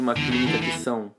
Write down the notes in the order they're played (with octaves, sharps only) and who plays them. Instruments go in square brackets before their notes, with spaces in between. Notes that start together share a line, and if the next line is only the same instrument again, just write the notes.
[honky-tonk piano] E2 [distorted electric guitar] D3
[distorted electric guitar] C#3
[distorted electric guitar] D3 [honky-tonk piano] E3 A3 E4
[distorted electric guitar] E3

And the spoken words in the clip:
e uma clínica que são